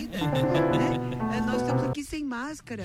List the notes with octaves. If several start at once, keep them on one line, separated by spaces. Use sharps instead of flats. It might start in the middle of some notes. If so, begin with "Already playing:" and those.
D3 D4
C3 C4
D3 D4
F4
E3 E4
B2 B3
A3
A3
B2 B3
C3 C4